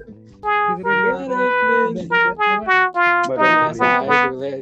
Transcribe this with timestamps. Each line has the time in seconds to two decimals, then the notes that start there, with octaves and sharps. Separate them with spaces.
0.44 G#4
0.85 A#4
1.28 B4
2.11 A#4
2.39 G#4
2.67 F#4
2.95 F4
3.37 D#4
3.79 B3
4.08 B3